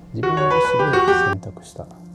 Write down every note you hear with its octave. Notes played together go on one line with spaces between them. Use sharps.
F#4
C#5
B4
B4
G4
F#4
G4